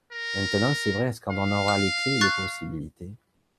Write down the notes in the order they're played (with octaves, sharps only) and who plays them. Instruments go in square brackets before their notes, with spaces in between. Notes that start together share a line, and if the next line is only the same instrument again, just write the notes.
[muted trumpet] A#4
F5
[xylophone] F6
C#6 F#6 A6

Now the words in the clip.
maintenant, c'est vrai, qu'on en aura les clés et les possibilités?